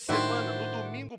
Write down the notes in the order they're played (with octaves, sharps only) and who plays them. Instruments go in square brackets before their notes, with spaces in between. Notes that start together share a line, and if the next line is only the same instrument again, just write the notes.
[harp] A2 C6 [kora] D#3 [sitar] D4 E4 F#4 [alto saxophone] C5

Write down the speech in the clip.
semana, no domingo